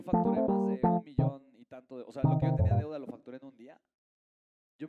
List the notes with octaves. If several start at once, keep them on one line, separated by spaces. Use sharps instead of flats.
F3 A3
G3 A#3
A3 C4
G3 A#3
F3 A3
C3 D#3
C3 D#3
C3 D#3
F2 A2
G2 A#2